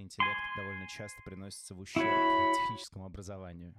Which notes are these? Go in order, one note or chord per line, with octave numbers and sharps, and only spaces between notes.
G#5 C6
E4 F#4 C#5 B5